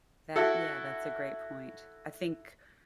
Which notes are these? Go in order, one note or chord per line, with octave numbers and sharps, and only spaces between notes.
E4 F#4 A4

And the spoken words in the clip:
That yeah, that's a great point. I think